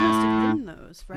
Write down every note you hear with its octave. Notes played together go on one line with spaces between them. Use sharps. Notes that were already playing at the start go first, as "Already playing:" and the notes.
Already playing: A2